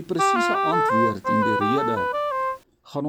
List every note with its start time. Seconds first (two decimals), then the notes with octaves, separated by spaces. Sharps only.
0.19 G4
0.36 F4
0.55 G4
0.72 A4
0.89 C5
1.25 C5
1.43 B4
1.61 G4
1.78 A4
1.96 B4
2.13 D5
2.32 C5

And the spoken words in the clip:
die presiese antwoord en die rede gaan